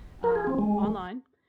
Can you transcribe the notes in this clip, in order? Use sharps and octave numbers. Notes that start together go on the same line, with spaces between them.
A#4
G#4
C4
G#3